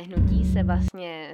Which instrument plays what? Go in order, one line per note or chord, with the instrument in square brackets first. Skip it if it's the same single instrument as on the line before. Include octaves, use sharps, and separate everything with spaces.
[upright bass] C#2 F#2